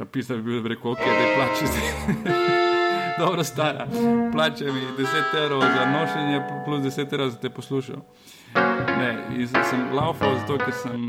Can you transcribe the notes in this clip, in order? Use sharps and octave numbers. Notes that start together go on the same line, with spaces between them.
D#4 G#4 A#4 C5 E5
D2
F4 A4 F5
C#3
A#3
C3 G#4
E4 G4
G3 A3 B3 C#4 G#4
F#3 A#3 C#4 F#4 C5
C#4 F4 C#5
C#4 E4 F4 G4 A4 B4
G#2 D5 A#5
B3